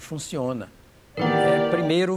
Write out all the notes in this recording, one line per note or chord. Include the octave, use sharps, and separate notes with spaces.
D#3 E3 A#3 G4 A#4 B4 D5 F#5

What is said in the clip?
funciona é, primeiro